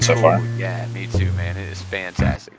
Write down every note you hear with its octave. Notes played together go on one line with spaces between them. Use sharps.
A#2
F#2
C2 F2 A#2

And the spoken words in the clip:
so far. Yeah, me too, man. It is fantastic.